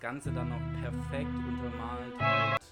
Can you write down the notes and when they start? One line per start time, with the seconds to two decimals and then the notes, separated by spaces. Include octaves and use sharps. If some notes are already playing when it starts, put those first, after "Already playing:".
0.25 D#2 B2 D#3 E4
0.90 B3
2.20 A2 C#3 C5 C#5 E5 G#5